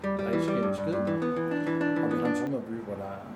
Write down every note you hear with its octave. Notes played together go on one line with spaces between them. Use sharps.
G3
G3
E3
G3
G2
G2
G2
E3
B3
E3
D4
E3
D4
E3
B3
D4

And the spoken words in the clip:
der ikke sker en skid, og vi har en sommerby, hvor der er